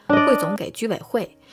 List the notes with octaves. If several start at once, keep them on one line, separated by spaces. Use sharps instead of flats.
D4 D5 D#5